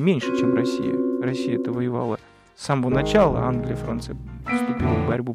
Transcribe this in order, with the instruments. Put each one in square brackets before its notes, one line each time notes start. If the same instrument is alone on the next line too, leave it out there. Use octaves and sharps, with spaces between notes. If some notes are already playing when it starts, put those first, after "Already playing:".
[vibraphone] C4 C#4 F4 F#4 B4 C#5
[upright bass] G#1 [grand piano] D#3 G#3
[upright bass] B1 B3
[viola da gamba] A#3 B3 [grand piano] E6 B6 D7
[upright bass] F2 F3 [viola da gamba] A2 D3 E3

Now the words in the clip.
меньше, чем Россия. Россия это воевала с самого начала, Англия, Франция вступила в борьбу